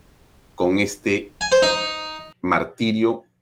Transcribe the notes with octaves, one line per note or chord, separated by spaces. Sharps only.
G#5
C5
D#4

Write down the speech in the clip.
con este martirio